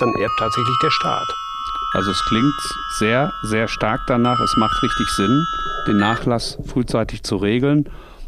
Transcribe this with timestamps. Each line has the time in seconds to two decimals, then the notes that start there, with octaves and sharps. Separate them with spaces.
0.01 C#6
0.28 D#6
0.55 E6
0.73 E6
0.92 F#6
1.10 E6
1.92 G#6
2.01 F#6
2.09 E6
2.18 D#6
4.25 E6
4.36 D#6
4.54 E6
4.72 F#6
4.90 G#6
5.99 A6